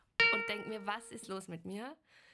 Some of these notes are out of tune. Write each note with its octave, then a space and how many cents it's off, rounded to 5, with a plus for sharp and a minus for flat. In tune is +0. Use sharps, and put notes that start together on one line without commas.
A#4 -20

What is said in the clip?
und denke mir, was ist los mit mir?